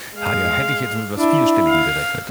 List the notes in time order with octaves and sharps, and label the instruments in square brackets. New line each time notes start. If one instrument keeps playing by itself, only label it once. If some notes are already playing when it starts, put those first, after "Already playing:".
[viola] G#3 F5
[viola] D4 [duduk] E4
[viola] F5